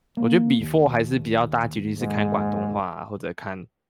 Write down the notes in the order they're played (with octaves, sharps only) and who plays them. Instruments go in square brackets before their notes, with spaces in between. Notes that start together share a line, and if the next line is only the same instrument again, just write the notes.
[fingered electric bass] A#3
D#2
[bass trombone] G#2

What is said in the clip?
我觉得 Before 还是比较大几率是看广东话、啊、或者看